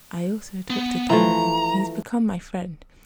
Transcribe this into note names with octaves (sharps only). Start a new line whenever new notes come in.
B3
E3 F3 A3 A#5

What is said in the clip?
I also talk to Damien. He's become my friend.